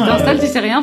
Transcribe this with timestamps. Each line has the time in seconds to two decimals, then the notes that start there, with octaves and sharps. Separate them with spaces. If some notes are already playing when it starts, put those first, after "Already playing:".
Already playing: C3
0.10 D#5
0.20 D5
0.29 C5
0.39 D5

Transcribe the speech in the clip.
t'installes, tu sais rien